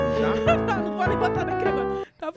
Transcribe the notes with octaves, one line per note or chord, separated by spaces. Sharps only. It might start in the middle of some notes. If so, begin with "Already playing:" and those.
Already playing: D#2 C#5
A3
A1
G#3
A1 B4
A4
A1 F#4
F#4
C#2 G4